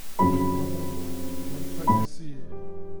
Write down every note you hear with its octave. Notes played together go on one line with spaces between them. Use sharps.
F2 C#3 F#3 B5
A2 B5